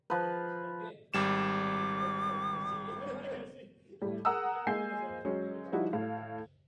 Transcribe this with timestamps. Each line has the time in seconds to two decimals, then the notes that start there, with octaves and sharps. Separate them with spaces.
0.10 F3 B4
1.14 G#1 G3 D6 E7
4.02 A2 G3
4.25 G#4 A#4 F#5 A#5 D#6 E6
4.67 G#3 A#3 G#5 G6 C7
5.25 F#3 G#3 C#4
5.72 F3 G3 D#4 E4 F#4
5.93 A2 F5